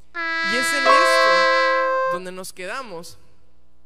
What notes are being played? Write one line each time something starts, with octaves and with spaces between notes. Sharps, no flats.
E4
C5 E5 C#6